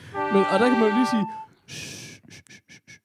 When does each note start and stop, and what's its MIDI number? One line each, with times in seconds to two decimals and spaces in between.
0.15 1.18 62
0.15 1.18 67
0.15 1.42 81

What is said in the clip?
Men, og der kan man jo lige sige...